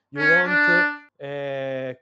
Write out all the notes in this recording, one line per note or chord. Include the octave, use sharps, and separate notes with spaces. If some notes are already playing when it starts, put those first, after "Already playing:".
C#4
D4